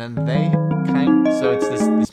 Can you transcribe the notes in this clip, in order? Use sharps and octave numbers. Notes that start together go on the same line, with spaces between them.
D#3
F#3
F#3
C4
C4
D#4
D#5
G#4
D#4
A3